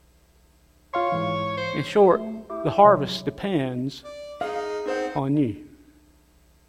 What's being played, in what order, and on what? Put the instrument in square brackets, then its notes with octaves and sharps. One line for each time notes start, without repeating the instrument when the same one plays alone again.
[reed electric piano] F4 F5 C6 [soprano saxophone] C#5
[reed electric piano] G#2 E3
[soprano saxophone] C5
[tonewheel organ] A3
[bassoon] E4 [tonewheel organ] G4
[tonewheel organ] C3 F#3
[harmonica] D5
[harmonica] D#4 [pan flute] G#4 [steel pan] F5
[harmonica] C4 [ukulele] D#4 C5 F#5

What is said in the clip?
In short, the harvest depends on you.